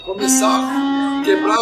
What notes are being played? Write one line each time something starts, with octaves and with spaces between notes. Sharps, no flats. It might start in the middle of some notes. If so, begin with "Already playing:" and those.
C4
C#4
D#4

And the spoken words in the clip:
começar a quebrar